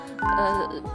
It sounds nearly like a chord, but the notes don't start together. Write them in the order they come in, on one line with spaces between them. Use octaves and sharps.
F#6 A5 C6 G6